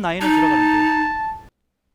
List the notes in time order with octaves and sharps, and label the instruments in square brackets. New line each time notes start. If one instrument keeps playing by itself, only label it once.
[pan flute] D#4 [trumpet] A5